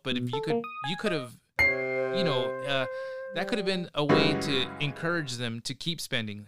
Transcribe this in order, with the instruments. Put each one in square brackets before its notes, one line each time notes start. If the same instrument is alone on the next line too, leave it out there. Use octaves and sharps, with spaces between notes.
[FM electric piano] B2
A4
A#3
D#6
G#5
D#5
[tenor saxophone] C3 [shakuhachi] C#5 [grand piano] C7
[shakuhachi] C5
[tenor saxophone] G3
[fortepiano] F#2 C#3 E3 G3 G#3 F#4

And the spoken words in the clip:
But if you could, you could have, you know, uh, that could have been a way to encourage them to keep spending.